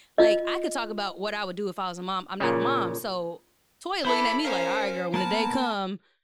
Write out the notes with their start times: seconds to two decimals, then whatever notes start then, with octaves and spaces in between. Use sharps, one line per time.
0.18 F4 D#5
2.40 A#2 C#3
4.05 E4 A4 C5 B5 D6
4.45 C#4 A#4 C5 F5
5.14 A#3 B3 A#4 A5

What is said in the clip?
like I could talk about what I would do if I was a mom. I'm not a mom. So Toya looking at me like, all right, girl, when the day come,